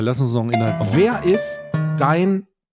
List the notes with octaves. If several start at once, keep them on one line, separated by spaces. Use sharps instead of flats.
F5
E3
A#3
D2
D5
D#3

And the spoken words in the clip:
lass uns noch einen Inhalt bauen. Wer ist dein,